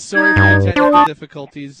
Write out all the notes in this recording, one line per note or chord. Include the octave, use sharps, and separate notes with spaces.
D#4 G#6
G2
D4 C5 D5
A5 C#6 D#6